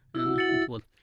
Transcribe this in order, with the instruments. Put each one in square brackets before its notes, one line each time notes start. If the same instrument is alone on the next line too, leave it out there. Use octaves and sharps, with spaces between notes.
[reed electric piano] E4 [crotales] E6
[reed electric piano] F#4
[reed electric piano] F#4 [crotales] A6 C#7 F#7
[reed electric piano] E4